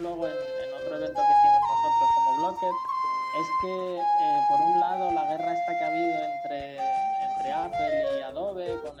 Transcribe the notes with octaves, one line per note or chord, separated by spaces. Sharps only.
C5
G#5
C6
A#5
A#5
C6
C#6
C6
G#5
G#5
G5
F5
G5
F5
D#5
C#5
A#4